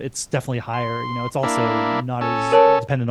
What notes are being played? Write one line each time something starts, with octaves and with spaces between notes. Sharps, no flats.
C6
A#3 D4 E4
C#4 A4
A#4 C#5 A5